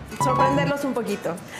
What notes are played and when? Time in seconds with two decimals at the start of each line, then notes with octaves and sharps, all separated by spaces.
0.20 C#3 B5
0.29 C#6
0.39 G#5 B5
0.56 E3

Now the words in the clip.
sorprenderlos un poquito.